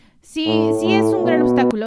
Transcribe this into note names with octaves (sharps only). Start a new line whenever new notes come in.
A2
A2
B2